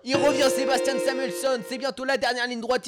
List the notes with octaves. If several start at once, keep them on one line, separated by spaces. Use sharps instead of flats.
D#4 F4 A#4 C5 C#5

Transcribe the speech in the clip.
Il revient, Sébastien Samuelson. C'est bientôt la dernière ligne droite.